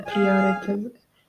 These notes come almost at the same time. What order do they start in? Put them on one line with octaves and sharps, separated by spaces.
G#5 G#4 F5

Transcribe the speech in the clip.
Priorytet.